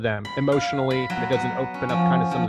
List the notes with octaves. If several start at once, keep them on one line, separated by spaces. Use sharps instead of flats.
B5
F5
B5
F#3
B3
C#4
F3
F3